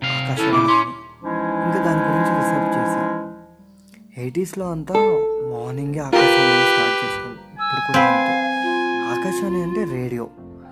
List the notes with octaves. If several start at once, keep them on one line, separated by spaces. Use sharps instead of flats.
C3 F5
E3 C#4 E4 A4
A#2 C#3 D6
C#4 C6
E3 F3 G#3 C#4 D#4 E4
A4
F4 G4 A#4 B4
G#5 E6
C4 B4 F5
F4